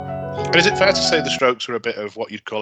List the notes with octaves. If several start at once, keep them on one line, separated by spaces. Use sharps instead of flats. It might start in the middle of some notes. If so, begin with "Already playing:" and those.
Already playing: F#2 C#3 F#3 F#5
E5
B4
F#2 C#3 F#3 G#4
F#4
G#5
F#5
E2 E3 C#5
E5
F#5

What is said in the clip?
And is it fair to say the Strokes were a bit of what you'd call